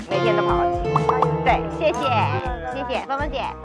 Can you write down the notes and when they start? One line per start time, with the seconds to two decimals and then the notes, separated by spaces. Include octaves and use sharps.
0.11 C#3 F3 F4
0.85 D#3 E3 A4
2.03 G#2 D3